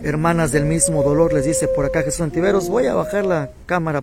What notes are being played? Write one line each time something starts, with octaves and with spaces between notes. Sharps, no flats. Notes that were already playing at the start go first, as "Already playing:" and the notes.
Already playing: C3 D#3 A#3
C#5
C#5
C5
G2 F3 A#3 F4
D#5